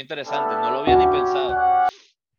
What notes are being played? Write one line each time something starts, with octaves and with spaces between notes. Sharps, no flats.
G3 B3 D4 A4 E5
C#4 E4 F#4 G4
C#4 G4 D5 F#5